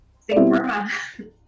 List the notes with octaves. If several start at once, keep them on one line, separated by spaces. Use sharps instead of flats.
D5
B2 G3 C4 E4 E5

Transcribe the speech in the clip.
que formar.